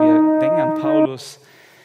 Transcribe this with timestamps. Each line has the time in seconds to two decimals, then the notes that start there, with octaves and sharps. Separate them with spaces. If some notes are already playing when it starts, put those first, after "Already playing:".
Already playing: D#4
0.84 D#4